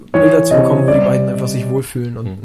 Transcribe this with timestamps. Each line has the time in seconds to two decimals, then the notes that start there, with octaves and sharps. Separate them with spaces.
0.14 E3 C#5
0.51 C3 D#5
0.88 G3 D5